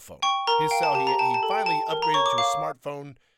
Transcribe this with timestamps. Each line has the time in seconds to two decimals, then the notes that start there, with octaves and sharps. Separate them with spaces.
0.22 G5 C#6
0.47 A#4 A#5
0.71 F5 G5
0.83 A5
0.95 G4 A5
1.07 A#5
1.19 G5 A5
1.34 A5
1.43 A4
1.51 G5
1.66 G5 A5
1.90 A#4
2.02 A#5
2.14 C#5 C#6
2.26 D6
2.38 F5 D6